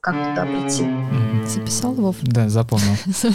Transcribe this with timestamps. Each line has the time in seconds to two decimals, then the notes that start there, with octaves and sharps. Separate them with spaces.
0.11 D3
0.43 C#3
0.76 C3
1.09 A2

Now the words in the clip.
как туда прийти. Мгм. Записал, Вов? Да, запомнил.